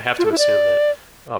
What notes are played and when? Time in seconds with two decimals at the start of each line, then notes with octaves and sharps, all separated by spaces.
0.19 F4
0.25 A4
0.32 E4
0.38 D5